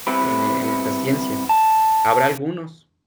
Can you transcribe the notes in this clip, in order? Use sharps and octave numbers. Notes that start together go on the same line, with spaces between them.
G3 B3 C4 E4 B4
A5